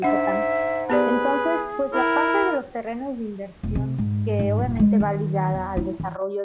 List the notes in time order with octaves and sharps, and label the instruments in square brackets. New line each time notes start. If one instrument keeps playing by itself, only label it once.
[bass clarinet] G#2 [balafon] D4 F#5 [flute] E5
[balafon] B3 G4 D5 [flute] G#4 [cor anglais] B4
[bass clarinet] E4 [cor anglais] A#4
[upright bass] E1
C3
G#2
G#2
D#1
G#3
D#3
E2
E4
E3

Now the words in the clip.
Yucatán. Entonces, pues la parte de los terrenos de inversión que obviamente va ligada al desarrollo